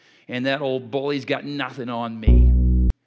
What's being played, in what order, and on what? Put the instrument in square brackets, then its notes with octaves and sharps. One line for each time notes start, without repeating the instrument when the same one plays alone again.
[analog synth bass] B1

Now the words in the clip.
And that old bully's got nothing on me.